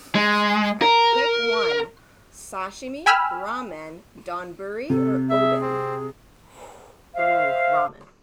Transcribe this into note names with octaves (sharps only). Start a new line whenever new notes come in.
G#3
A#4
G5 G#5 B5 E6 F6
C3 A4
G#4 E5
C4
C5 E5 F5